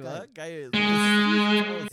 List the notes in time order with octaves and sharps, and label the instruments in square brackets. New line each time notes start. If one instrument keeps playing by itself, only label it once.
[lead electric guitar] G#3